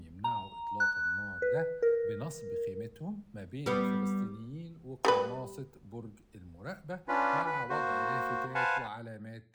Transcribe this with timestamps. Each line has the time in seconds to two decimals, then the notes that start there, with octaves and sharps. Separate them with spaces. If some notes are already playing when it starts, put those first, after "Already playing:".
0.24 A#5
0.80 F#6
1.42 B4
1.82 A#4
3.66 G3 B3
5.05 G3 A#4 B4
7.08 C#4 D4 F4 B4
7.46 B4
7.70 A#3 F#4 C5
8.55 B4 C5 F5 F#5 G#5 A5